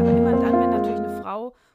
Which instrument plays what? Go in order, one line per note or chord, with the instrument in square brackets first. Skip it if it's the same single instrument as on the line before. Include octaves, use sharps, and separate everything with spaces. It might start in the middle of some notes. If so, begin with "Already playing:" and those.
Already playing: [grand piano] F2 [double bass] A#3
[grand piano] F2
C4
F4
G#3